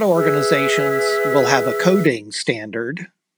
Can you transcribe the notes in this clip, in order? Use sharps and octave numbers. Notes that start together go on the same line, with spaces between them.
G#4 B4 E5 E6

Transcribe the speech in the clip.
of organizations will have a coding standard